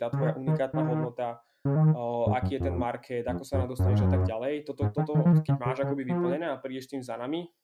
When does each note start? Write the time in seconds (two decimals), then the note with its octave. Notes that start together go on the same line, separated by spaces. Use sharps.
0.13 C#3
0.22 D#3
0.47 D#3
0.73 D#3
1.65 C#3
1.75 D#3
2.26 G#2
2.42 F#2
2.60 F2
3.28 F2
3.54 F#2
3.79 F#2
3.90 G#2
4.02 F#2
4.82 G#2
4.98 D#3
5.15 D#3
5.25 F3
5.33 D#3
5.49 C#3
5.66 C3
5.83 C#3
6.09 F3